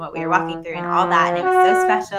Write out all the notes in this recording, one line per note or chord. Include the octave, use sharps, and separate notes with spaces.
E3
F3
F#4